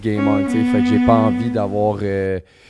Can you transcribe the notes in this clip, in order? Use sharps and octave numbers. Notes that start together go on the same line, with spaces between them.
C#4
B3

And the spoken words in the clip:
game on, tu. Fait que j'ai pas envie d'avoir. euh,